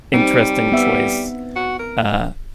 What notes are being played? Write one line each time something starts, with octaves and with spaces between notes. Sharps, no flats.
G3 C4 D#4
B3 E5
F#4
A#4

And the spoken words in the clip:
interesting choice uh,